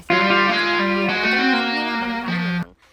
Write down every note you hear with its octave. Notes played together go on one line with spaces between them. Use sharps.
F#3 F4
G3
F4
G#3 F4
G3
G#3 F#4
A3
C4
A#3
F3